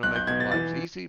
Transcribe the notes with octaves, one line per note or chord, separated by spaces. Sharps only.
B1 F#6
G6
B2 G#6
A6
E3 A6